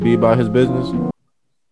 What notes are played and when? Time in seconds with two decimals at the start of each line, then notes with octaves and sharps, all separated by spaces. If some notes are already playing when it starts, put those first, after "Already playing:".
0.01 F3 G#4
0.61 C#4 E4 F4
0.93 D3 F3 A#3 B3